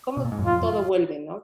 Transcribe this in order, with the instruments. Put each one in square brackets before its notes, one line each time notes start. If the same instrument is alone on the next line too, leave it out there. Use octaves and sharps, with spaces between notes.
[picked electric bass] B2
A#2
G#2
F#2
[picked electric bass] F2 [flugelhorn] F4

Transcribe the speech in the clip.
cómo todo vuelve, ¿no?